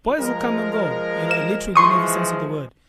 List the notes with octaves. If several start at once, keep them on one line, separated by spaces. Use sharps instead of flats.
F3 G#3 A#4
E7
E3 F3 G#3 C6 C#6 D#6